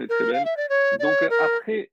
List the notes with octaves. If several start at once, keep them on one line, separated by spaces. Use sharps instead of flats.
A#4
F5
E5
D5
C#5
D5
C#5
A#4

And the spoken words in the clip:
est très belle. Donc après